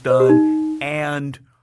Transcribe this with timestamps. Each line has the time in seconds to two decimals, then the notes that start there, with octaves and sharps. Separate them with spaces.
0.10 C5
0.20 G4
0.30 D#4